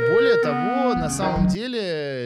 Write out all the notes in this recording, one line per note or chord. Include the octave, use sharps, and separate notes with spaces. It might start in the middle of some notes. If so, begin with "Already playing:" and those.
Already playing: A#4
B3
D#3
C#3
D#3
F#3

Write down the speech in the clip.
более того, на самом деле